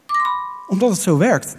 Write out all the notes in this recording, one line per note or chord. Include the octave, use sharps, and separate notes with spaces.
D6
A#6
C6
B5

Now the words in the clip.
Omdat het zo werkt.